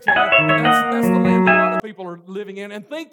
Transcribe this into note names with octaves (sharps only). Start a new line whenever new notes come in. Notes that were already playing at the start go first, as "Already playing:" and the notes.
G#5
E4 D#5 F#5
C#5 E5
D#3
C#5 E5
A#3
D#5 F#5
A#3
F#3
F#3
D#4 E5 G#5